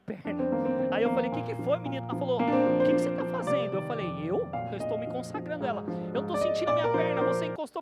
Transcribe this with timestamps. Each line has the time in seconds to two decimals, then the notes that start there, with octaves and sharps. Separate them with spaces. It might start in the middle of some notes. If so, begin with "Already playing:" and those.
0.25 F2 D4
0.39 C4
0.52 D#3 A#3
0.65 C4
0.79 D#3 C4
1.05 F2 A#3
1.32 A#2
1.59 F3
1.85 A#2
2.12 F3
2.39 A#2 A#3
2.48 D4
2.52 C4
2.67 F3
2.80 C5
2.92 F3
3.20 F3
3.47 C3 D5
3.73 D#3
4.00 F2
4.27 F2
4.53 A#2 F5
4.80 A#2 D#5
5.07 F3
5.35 F3
5.61 G#2
5.88 F3
6.15 G#2
6.34 D5
6.41 G#2 D#5
6.67 A#2 D5
6.84 A#4
6.94 F3 C5
7.17 A#4
7.21 F3 C5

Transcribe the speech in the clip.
perna. Aí eu falei, o que, que foi, menina? Ela falou, o que, que você está fazendo? Eu falei, eu? Eu estou me consagrando. Ela, eu não estou sentindo a minha perna, você encostou